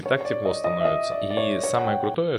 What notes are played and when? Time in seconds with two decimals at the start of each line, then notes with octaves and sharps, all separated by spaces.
0.06 C#5
0.21 C#5
0.25 D5
0.45 D#5
0.64 D#5
0.80 E5
0.85 D#5
1.11 D5
1.30 D5
1.37 C#5
1.64 C#5
1.76 F#5
1.84 G5